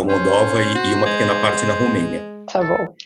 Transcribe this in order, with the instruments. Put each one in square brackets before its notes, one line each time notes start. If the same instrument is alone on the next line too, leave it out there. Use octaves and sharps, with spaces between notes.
[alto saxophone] C#4 [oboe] C5
[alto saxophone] F#4
G#3
[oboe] A4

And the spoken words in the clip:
ou Moldova e, e uma pequena parte na Romênia. Tá bom.